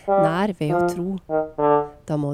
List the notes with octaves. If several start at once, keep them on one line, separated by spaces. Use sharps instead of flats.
G3
F3
D#3
D3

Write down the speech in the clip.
nær ved å tro. Da må